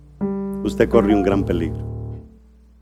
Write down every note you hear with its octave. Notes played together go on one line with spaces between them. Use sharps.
G3
G3
F5
D1